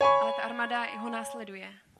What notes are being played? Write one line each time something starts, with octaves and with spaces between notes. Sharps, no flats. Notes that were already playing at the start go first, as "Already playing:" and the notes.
C#5 G#5 B5 C#6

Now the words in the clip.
Ale ta armáda ho následuje.